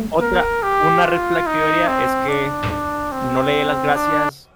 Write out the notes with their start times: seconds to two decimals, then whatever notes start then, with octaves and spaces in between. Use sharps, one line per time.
0.22 A#4
0.63 G4
1.04 F4
1.46 D#4
1.87 C4
2.29 D4
2.70 D4
3.12 C4
3.95 D4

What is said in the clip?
otra, una red flag que yo vería es que no le dé las gracias